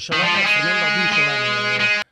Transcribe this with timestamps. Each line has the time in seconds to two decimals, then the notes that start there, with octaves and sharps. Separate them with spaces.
0.13 D#3
0.23 F3
0.34 G3
0.46 G#3
1.13 G#3
1.80 G#3